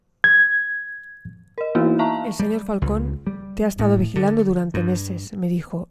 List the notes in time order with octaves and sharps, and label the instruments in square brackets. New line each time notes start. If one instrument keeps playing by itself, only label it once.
[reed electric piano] G#6
[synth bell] A#4 D#5
E3 A#3 B3 D#4 E4 F#4
E5 F5 A5 A#5 C#6
[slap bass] G3
C#2
G3
A2
D3
G2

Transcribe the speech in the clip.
El señor Falcón te ha estado vigilando durante meses, me dijo.